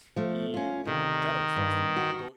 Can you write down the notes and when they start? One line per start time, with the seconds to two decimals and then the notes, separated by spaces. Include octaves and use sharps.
0.16 F3 A3
0.54 C#4 F4
0.85 D2 C3 D#3
1.56 G2
1.96 F#4